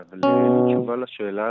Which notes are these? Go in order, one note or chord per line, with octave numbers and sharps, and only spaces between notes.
B2 C#4